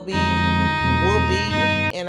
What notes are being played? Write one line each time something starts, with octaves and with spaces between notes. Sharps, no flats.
F2 D3 F3 G#3 C4 D#4
E2 B2 F#3 A3 C4
G2 D#3 G3 B3 D#4